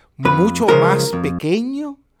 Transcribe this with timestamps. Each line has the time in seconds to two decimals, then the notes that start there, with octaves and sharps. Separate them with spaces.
0.25 F2 B4
0.68 C#3 F3 G#3 A#4
1.13 F2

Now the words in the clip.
mucho más pequeño